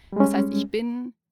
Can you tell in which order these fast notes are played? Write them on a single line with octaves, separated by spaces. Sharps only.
G3 G#3 C#4